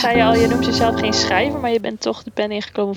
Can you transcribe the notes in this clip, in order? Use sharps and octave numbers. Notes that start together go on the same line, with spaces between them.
F2 A2 C4 G4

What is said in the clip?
zei je al, je noemt jezelf geen schrijver, maar je bent toch de pen ingeklommen